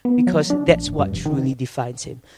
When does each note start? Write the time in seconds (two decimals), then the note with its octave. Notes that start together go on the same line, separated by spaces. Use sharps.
0.05 B3
0.27 F#3
0.50 D4
0.68 A#1
0.86 D#1
0.99 G2
1.12 F1
1.26 D#3
1.38 C3